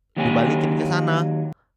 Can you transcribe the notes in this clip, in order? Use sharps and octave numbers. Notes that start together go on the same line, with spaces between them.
D#3 F#3 A#3 G4 G5 G#5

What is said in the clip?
dibalikin ke sana